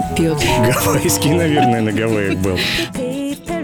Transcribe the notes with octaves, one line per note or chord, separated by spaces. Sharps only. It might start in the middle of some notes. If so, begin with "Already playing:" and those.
Already playing: F#5
E2
D3
A#2
B2 A#5
G2
G2
G2
F#2
A#2
F#5